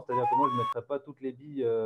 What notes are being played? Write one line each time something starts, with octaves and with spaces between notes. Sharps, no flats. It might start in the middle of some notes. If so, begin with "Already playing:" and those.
B5
G#5
A#5
C#6